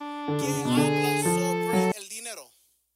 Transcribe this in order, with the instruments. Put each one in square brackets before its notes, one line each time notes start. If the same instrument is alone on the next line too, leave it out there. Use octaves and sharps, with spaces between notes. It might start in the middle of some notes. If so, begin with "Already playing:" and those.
Already playing: [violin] D4
[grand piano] D3
C#3
C#3
B2
[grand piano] D3 [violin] G#4
[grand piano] F3 [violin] A4
[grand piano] F#3